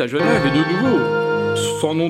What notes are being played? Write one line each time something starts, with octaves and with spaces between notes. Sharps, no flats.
D#3 F3 G4 A4 C#6
G#2 F4 A#4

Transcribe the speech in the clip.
à Genève et de nouveau, sans nom